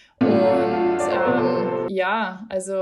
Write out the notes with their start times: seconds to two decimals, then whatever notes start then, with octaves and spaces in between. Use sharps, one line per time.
0.21 D3 A3 F4
0.47 F4
0.73 F4
1.00 D5
1.12 C5
1.25 C3 F3 B3 B4
1.37 A4 C5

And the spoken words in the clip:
Und ähm, ja, also